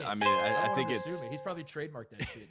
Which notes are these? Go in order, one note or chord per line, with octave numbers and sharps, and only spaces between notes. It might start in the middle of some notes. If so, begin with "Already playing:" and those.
C5 G#5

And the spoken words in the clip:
I mean, I, I, I think it's. He's probably trademarked that shit.